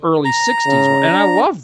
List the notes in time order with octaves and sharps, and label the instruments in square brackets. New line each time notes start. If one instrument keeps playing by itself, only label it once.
[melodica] A#5
[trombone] C#3
D4